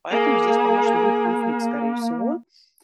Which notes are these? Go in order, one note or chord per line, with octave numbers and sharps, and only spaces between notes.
A#3 G#4